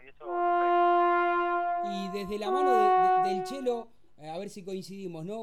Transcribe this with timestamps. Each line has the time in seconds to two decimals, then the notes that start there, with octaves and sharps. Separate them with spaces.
0.24 F4
2.48 F#4